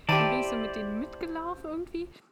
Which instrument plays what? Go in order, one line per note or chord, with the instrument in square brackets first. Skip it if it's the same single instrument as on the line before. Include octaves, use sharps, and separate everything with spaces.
[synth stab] D#3 D#7 [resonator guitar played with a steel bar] E4 G4 [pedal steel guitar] C5 A5 [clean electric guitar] D5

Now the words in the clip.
dann bin ich so mit denen mitgelaufen irgendwie.